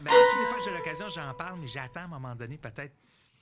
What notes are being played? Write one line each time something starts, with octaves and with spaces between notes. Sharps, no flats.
B4 A#5 C6